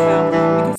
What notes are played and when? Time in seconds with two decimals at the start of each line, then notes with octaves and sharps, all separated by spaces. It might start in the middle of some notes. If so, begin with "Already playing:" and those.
Already playing: A2 E3 G3 D4
0.31 E3